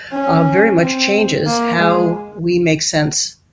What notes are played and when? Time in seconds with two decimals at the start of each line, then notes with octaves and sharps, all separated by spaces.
0.12 C#4
0.79 C4
1.46 A#3
1.79 G#3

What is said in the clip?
uh, very much changes how we make sense